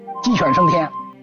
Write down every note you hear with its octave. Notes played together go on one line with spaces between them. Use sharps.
G5
C6
B5
C#6
C6